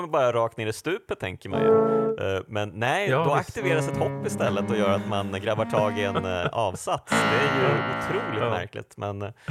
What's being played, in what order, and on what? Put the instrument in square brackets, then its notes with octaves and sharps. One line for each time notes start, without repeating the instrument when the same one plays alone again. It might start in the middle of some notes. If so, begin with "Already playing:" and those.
[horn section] C#3 E3 A3 [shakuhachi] A4
[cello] C#3
G#2 G3
A#3
[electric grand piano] A1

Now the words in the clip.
man bara rakt ner i stupet tänker man ju. Eh, men nej, ja, då visst. aktiveras ett hopp istället och gör att man grabbar tag i en eh, avsats. Det är ju ja. otroligt märkligt, men eh,